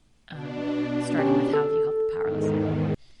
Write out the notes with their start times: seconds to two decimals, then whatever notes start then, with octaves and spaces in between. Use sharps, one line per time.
0.30 B2 D4
1.18 C#4 G4 C#5
1.53 A4
2.21 E2 G#2 D#3